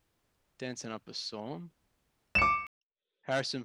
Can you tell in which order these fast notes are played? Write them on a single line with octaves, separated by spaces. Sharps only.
E7 C#7 D6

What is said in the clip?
dancing up a storm. Harrison